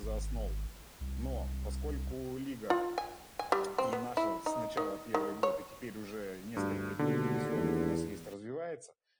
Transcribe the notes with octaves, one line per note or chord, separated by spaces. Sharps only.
G#1
C2
F4
G#5
G#5
G3
C4
B3
E4
D#4
D#3
D#3
C#5
D2 G2
D#2 B2 D3
E2